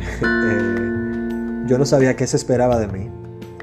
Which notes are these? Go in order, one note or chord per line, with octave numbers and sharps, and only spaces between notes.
A#3 F4 F#6 A6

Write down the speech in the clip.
Eh, yo no sabía qué se esperaba de mí.